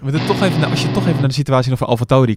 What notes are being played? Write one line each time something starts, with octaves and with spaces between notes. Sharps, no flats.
B2 D3 F#3